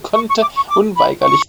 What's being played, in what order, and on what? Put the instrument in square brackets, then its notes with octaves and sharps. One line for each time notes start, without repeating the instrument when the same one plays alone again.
[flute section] C#6
C#6
D6
C#6
D6
B5
C#6